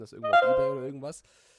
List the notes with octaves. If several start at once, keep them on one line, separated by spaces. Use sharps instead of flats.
D#5
F5
C5